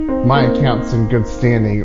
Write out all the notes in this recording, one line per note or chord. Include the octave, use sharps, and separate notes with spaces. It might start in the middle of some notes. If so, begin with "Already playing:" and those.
Already playing: D#4
C4
A#3
C4